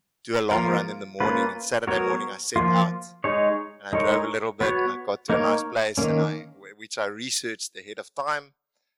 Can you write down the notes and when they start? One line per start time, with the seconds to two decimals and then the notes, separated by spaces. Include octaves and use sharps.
0.52 F3 A#3 F4 A#4
1.20 A#3 C#4 F4 B4
1.87 F#3 B3 F#4 A#4 C#5
2.56 F3 A#3 F4
3.24 G#3 D#4 G#4 C#5
3.93 G#3 D#4 A#4 C#5
4.61 B3 F#4 C#5
5.30 A#3 D#4 A#4 C#5
5.98 D#3 A#3 C#4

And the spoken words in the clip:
do a long run in the morning. And Saturday morning, I set out and I drove a little bit, and I got to a nice place, and I which I researched ahead of time,